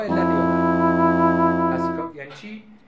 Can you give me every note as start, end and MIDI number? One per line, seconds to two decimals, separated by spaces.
0.09 2.06 41
0.09 2.08 64